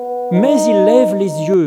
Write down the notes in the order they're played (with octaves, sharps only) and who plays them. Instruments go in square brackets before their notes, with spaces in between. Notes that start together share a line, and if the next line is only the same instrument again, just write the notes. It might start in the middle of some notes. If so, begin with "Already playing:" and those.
Already playing: [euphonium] B3
D#4
D#4